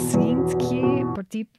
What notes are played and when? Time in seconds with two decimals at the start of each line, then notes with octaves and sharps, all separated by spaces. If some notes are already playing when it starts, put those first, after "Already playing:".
Already playing: E2 B2
0.14 E2
0.37 F#3
0.60 B2
0.83 B2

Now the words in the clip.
seguinte, que é a partir,